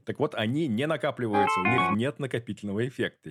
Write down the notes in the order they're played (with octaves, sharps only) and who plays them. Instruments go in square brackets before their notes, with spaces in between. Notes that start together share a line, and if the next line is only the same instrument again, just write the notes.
[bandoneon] C#4 G#4 G5
[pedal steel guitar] A4 [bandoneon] C6
[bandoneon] F#2 F#5 [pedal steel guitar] F4
[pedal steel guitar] F3 C#4 C#6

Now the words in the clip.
Так вот, они не накапливаются, у них нет накопительного эффекта.